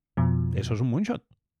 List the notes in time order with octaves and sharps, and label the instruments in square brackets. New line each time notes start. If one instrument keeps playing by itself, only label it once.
[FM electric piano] F2 B2 F3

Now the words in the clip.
Eso es un moonshot.